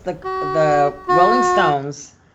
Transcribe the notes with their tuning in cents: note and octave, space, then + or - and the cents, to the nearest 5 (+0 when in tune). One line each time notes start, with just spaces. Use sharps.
F#4 +35
F#4 -40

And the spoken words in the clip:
the, the Rolling Stones